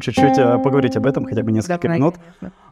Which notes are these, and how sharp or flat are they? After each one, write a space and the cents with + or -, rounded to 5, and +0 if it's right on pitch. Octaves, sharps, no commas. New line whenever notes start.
C4 +10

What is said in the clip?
чуть-чуть э, поговорить об этом, хотя бы несколько Давай, минут. конечно.